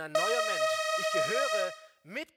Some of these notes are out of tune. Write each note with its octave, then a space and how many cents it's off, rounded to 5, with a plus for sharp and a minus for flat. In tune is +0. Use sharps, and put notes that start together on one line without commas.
D#5 +25